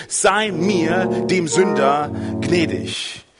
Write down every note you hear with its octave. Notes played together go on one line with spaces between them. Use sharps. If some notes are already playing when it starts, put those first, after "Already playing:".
D2 A#2 F#3 A3
G#3 F#4 A#4
F#2 A2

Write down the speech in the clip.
Sei mir, dem Sünder, gnädig.